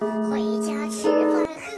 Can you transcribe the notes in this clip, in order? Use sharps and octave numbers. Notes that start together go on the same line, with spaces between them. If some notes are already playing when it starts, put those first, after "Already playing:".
A3 G#4
D#4 G#4 A4 B4 D5